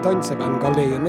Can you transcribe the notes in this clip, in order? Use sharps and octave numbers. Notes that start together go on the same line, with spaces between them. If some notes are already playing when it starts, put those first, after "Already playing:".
Already playing: A#1 A#2 G3 B3 E4
A#1
A#2 G3 B3 E4
D#2 G#5
D#3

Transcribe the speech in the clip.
dansebandgaleien